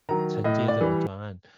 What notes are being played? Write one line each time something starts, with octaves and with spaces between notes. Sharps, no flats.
D#3 F#3 A#5
A2 D#5
D5
E3 G3